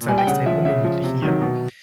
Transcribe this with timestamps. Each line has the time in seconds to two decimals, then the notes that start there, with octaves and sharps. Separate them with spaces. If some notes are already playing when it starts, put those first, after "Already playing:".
Already playing: A#2
0.08 G3 G#5
0.18 G5
0.27 C#3 F#5
0.46 F3 E5
0.65 C#3 E5
0.84 F3
1.04 C3
1.22 D#3 F#3
1.41 B2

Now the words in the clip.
es halt extrem ungemütlich hier.